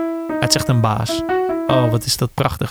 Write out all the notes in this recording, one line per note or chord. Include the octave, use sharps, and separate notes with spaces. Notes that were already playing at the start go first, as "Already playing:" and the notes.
Already playing: E4
D#4
E4
F#4
E4
D#4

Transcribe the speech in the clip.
Het zegt een baas. Oh, wat is dat prachtig.